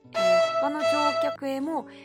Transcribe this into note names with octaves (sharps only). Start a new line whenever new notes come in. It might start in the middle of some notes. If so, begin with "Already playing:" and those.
E5
E5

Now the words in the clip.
えー、他の乗客へも